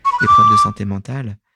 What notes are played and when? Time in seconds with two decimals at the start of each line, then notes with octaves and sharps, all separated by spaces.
0.05 C#6
0.12 B5
0.19 F#6
0.26 D6